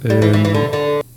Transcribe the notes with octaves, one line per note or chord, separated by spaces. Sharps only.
G3
E3
E3
E3
D3
D3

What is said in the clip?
Øh,